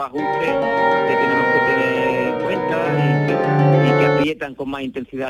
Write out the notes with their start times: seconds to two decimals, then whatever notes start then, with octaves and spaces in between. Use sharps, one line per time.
0.17 G3 A#4
0.33 G3
0.47 C#4
0.62 A#3 A#4
0.77 G3
0.91 G3
1.07 B2 A#4
1.21 B2
1.37 C4
1.51 G3
1.66 B2
1.80 B2
1.95 F#3 A#4
2.10 F#3
2.25 D#4
2.40 B3 A#4
2.55 F#3
2.69 F#3
2.85 D3 A4
2.99 C#4
3.14 G#3
3.28 F3 G4
3.44 D3
3.59 C#4
3.72 F3 A4
3.88 F#4
4.02 D4